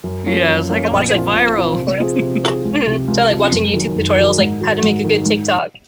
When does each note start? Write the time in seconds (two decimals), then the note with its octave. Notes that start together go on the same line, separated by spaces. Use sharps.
0.04 F#2
0.26 F3 A#3 C#4
0.48 F#2
0.69 F3 A#3 C#4
0.91 A#1
1.13 A#2 F3 C4 F4
1.34 A#1
1.56 A#2 F3 C4 F4
1.78 C3
2.00 F3 C4 F4 G#4
2.21 C3
2.43 F3 C4 F4 G#4
2.65 C#2
2.87 C3 F3
3.08 C#2
3.30 C3 F3
3.52 F#1
3.73 F#2 D#3 F#3
3.95 F#1
4.17 F#2 D#3 F#3
4.38 G#2
4.60 D#3 F#3
4.83 G#2
5.04 D#3 F#3
5.26 G#2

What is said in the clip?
yeah, I was like, I want to get viral. So I'm like watching YouTube tutorials, like how to make a good TikTok.